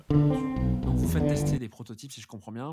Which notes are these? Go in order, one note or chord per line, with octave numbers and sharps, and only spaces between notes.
D3
C4
B1
B1
E2
D3
G1